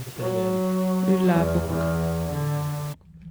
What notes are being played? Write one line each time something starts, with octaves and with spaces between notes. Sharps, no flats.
F#3
E2
E2
D3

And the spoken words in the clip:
mis ta nimi on? Ülle Pukk. Ülle Pukk,